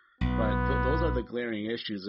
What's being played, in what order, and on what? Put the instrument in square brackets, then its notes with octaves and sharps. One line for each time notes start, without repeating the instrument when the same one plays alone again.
[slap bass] B1 [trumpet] B3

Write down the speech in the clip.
But th- those are the glaring issues.